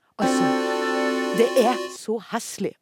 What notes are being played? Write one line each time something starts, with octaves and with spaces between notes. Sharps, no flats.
C4 D4 F4 F#4 A4 D5 G5